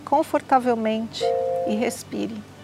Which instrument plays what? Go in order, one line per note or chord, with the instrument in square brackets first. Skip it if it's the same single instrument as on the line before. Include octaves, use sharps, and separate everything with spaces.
[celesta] A#4 C5 F5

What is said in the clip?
confortavelmente e respire